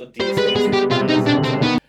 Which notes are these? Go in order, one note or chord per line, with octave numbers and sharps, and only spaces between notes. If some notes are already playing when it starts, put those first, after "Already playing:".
G3 C5
G#3 B4
B3 G#4
G3 G4
C3 F4
D#4
B2
D4
C3
D3
C4
D#3 B3